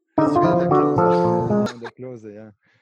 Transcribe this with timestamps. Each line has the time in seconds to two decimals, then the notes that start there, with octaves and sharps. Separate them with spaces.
0.18 D3 D#4
0.36 F4
0.44 F3 E4
0.71 D3 F#4
0.98 F3 A4
1.24 A#2
1.50 G#3